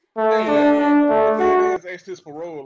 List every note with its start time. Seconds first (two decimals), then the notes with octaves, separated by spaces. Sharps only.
0.17 A3
0.48 D4
0.78 D4
1.09 A3
1.40 F#4